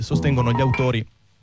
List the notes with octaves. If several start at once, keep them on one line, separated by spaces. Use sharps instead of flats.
E2
B5
A#5
D7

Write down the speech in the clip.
Sostengono gli autori